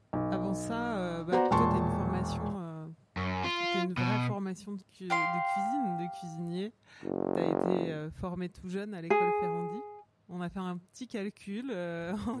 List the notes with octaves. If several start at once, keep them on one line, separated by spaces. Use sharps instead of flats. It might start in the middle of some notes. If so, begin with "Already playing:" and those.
B1
B3 F#4 C5 D5 A#5
E1 A#2 A5 C6 C#6
F#2
F4
B2
G4 F5 C6
F#1
G#4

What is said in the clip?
Avant ça, euh, bah, toi, t'as une formation, euh, t'as une vraie formation de, cu- de cuisine, de cuisinier. T'as été euh, formé tout jeune à l'école Ferrandi. On a fait un petit calcul euh, en Wow.